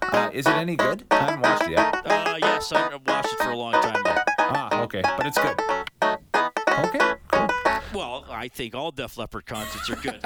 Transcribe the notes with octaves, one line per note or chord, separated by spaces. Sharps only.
F#4
G#3 D#4 G#4
E3 A3 C#4 F#4
G#3 C#4 E4
F#3 A3 C#4 D#4
E4
D#3 G#3 D#4 E4
E4
D#3 A3 D#4 E4
F#4
G#3 D#4 G#4
G#4
G#3 B3 D#4 A4
E3 B3 D#4
E3 G#3 C#4 G#4
A4
G#3 D#4
F#3 B3 D#4 B4
A4
B4
G#3 B3 D#4 D#5
F#5
G#5
E3 B3 D#4 G#5
A5
D#3 G#3
F#3 C#4 G#5
A5
G#3 C#4 B4
C#5
A4
F#3 C#4
F#3 A3 D#4
E3 B3 D#4 G#4
A4
G#3 C#4 F#4
A4
E3 A3 C#4 B4
G#3 C#4 C#5
B4
F#3 A3 C#4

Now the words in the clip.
Uh, is it any good? I haven't watched it yet. Uh, yes, I haven't watched it for a long time, though. Ah, okay, but it's good. Okay, cool. Well, I think all Def Leppard concerts are good.